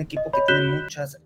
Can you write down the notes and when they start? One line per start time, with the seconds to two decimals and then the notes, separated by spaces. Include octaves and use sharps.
0.17 D#5
0.33 C#5 B5
0.48 F#4 F#6 G6 B6 E7 G7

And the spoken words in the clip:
equipo que tiene muchas